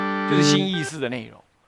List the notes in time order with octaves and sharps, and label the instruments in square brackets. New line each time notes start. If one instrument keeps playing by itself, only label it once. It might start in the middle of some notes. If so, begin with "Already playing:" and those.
Already playing: [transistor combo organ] G3 D4 A4
[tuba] D3
[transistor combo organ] G4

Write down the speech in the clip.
就是心意识的内容，